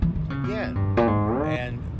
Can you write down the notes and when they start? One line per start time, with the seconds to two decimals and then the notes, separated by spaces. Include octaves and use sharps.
0.02 E3
0.15 D#3
0.30 C#3
0.44 B2
0.75 G2
0.97 A#2
1.07 G#2
1.39 D#3